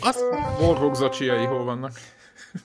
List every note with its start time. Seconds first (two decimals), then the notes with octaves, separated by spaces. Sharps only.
0.15 B3
0.32 D4
0.44 C4
1.29 C4